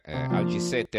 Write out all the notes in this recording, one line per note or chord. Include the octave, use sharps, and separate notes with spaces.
C3
F3 A#3 D4 F4